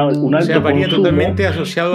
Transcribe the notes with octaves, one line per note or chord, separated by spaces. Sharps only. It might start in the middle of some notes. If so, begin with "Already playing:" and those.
Already playing: D3
D4
F#3
A3
G2
F#3
D4
F#2
F#2
F#3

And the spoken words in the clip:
alto o sea, varía totalmente asociado